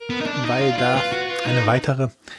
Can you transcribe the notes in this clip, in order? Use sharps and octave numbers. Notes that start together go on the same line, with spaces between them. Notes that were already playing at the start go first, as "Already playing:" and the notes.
Already playing: A#4
B3
D#4
D4
D#4
F4
D5
F4 B4
F4
F#4
F4
D#4